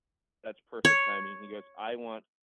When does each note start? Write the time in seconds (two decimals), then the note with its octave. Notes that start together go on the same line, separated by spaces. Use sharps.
0.85 C#5